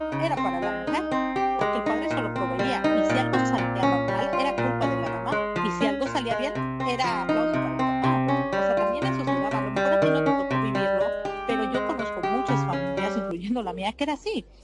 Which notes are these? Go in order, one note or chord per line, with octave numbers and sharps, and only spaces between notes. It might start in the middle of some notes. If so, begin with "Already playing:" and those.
Already playing: D#4
C#3
C4
G#3
D#4
C4
G4
G#3
D#4
A#2
C4
G3
D#4
A#2
C4
A#2
C#4
G3
F4
A#2
C#4
A#2
G#3
F3
C#4
A#2
G#3
C3
C4
F3
D#4
C3
C4
C3
C#4
G3
F4
C3
C#4
C3
G3
D#3
C#4
C3
G3
G#3
G4
C4
G#3
G#3
G4
C#3
C#4
G3